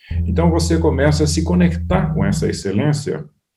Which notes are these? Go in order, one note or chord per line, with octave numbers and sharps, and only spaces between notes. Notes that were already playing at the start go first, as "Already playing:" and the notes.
E2 F3
C2 F#2 D#3 F3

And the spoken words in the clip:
Então você começa a se conectar com essa excelência